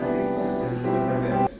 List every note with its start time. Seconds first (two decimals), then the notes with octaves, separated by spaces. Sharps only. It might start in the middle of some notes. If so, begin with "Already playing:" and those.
Already playing: C3 E3 B3 D4
0.13 C3
0.37 E3 B3 D4
0.61 B2
0.84 G3 C4 E4 G4
1.08 B2
1.31 G3 C4 G4